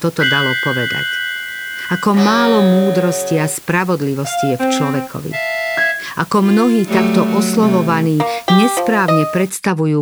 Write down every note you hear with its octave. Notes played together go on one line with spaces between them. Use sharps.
F#6 G6 B6 C7 F#7
C#3 F#3
F5
C4
E5 F5 A5
G#6
F4
F#3 G3 A3
F#3
C3 A3
A#3
G4
F3
D#5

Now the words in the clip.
toto dalo povedať. Ako málo múdrosti a spravodlivosti je v človekovi. Ako mnohí takto oslovovaní nesprávne predstavujú